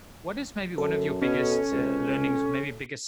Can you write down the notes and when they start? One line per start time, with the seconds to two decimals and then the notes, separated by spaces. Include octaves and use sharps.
0.78 F#2 A4
1.21 B2 C#4
1.71 C#2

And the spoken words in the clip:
what is maybe one of your biggest uh, learnings or maybe biggest